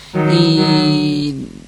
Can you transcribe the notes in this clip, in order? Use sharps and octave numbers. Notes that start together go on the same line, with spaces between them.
D#3 F#3
D#3 F#3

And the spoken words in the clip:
Y